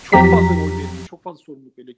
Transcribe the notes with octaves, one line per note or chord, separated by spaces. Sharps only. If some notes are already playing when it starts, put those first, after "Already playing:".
F2 F3 F#3 G4 A#5 B6